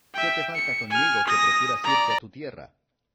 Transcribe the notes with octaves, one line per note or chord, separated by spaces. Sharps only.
E5 G5
C#7
G#5 F6
D#6 A#6
D5 A#5